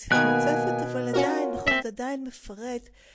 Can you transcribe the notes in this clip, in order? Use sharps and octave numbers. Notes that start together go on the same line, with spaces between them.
B2 D#3 A#3 B3 G#5 F#6 G#6
C#4 F4 F#4 A#4
C4 E5